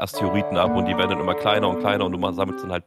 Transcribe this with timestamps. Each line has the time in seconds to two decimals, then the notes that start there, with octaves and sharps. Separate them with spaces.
0.14 D3 C#5 E5 B5
0.64 A#3 F#5
0.92 A#5 D6
1.55 B3
1.89 C4
2.51 G4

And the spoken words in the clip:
Asteroiden ab und die werden dann immer kleiner und kleiner und du sammelst dann halt